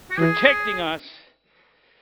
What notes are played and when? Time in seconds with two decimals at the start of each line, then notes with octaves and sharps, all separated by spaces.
0.11 F#4
0.19 E3 G#4